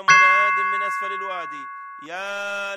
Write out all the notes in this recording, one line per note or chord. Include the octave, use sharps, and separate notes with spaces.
C#6 F#6 G#6 C7 E7